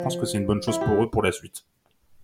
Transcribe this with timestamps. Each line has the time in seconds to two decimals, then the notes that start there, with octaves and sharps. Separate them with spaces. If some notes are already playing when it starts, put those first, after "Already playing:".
Already playing: F3
0.67 E4
0.81 G4